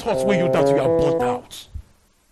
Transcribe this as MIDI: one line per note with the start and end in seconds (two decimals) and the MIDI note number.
0.13 0.55 48
0.58 0.76 49
0.85 1.16 52
1.19 1.34 59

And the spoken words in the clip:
thoughts weigh you down till you are burnt out.